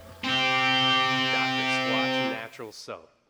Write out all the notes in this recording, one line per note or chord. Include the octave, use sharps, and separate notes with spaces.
C4 G4